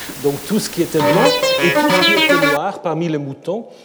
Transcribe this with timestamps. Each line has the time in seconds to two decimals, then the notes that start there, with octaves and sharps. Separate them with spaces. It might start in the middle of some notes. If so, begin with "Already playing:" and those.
0.99 F#2
1.13 E2
1.25 B4
1.43 C5
1.58 C#3
1.75 D4
1.89 F3
2.01 E4
2.16 D#4
2.29 C#4
2.42 C#4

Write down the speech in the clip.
Donc tout ce qui était blanc et tout ce qui était noir parmi les moutons,